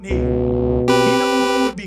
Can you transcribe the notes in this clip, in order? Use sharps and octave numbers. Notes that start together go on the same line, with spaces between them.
C#2 B2
C4 G4 B4